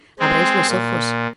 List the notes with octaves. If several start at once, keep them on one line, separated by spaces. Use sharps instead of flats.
G#3 C4
A#2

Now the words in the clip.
abráis los ojos,